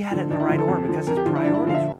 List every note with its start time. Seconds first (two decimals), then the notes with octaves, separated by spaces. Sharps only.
0.11 D3 F3
0.30 D2 D4
0.40 E4
0.48 D3 F3 F4
0.58 A4
0.68 F2
0.88 D3 F3
1.07 F2 A#4
1.17 G4
1.25 D3 F3 F4
1.35 E4
1.45 G2 D4
1.54 E4
1.64 D3 F3 F5
1.74 E5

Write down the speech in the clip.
had it in the right order, because his priorities were